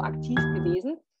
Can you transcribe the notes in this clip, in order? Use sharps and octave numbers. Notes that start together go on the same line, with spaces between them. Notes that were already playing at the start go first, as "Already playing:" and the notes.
Already playing: D#2 D#3
D#2 D#3 G#6